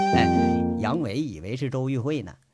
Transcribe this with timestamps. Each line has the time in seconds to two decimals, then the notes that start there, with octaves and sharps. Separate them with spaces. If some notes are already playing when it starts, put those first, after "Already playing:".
Already playing: G3 G5
0.13 F2
0.36 A#3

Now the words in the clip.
哎，杨伟以为是周玉慧呢，